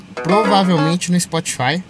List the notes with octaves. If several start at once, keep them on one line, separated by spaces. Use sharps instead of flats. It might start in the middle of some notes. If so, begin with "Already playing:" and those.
B2
F4 D#5
E3 C#4 B4 A#5
C#3
C#4 A5